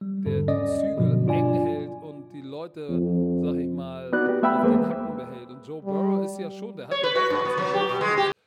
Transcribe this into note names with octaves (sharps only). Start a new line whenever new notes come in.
G3
E2 G#2 D3 A4
C#4 D5 D#5
G2 B2 D3 F3 F#3
D4 F4 D5 G#5
F2
B3 D#4 F#4 D5 F#6
G4
A3 B3 E5 G5 B5 E6
E2 G#3 A#3 G#4 B4 C5
G3
C#5
B4
F#4
G2
B3
F#3
G4
B2
G#3
G4